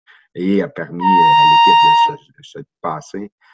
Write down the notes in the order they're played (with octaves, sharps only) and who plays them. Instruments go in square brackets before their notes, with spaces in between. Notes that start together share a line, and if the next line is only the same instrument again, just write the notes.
[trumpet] A#5